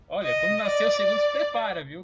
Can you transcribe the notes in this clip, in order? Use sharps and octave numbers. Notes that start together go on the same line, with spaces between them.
D#5
D5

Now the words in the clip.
Olha, quando nascer o segundo, se prepara, viu?